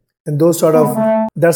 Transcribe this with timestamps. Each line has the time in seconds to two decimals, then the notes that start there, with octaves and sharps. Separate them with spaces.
0.75 B3
0.81 G#3
0.88 C#3
0.94 A3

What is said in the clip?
And those sort of that